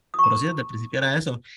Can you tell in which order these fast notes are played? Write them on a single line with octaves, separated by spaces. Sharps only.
D#6 C#6 A#5